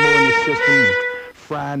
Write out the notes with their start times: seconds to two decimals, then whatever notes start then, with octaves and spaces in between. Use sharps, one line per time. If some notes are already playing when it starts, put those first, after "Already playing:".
Already playing: A#4
0.58 B4